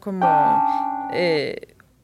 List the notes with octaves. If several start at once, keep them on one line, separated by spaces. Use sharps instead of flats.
C#4 D4 G5